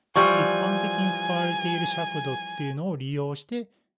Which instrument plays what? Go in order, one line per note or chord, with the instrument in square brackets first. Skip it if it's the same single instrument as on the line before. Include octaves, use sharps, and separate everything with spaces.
[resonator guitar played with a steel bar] E3 F3 G3 [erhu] G#5 [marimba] C#6